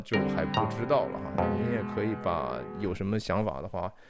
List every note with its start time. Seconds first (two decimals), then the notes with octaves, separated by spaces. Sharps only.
0.14 D3 G3 C4 A#4
0.54 A2 A#5
1.38 F2 B2 G#3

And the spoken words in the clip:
就还不知道了哈。您也可以把有什么想法的话，